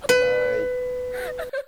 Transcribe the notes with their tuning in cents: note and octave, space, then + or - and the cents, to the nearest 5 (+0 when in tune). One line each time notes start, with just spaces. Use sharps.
B4 +20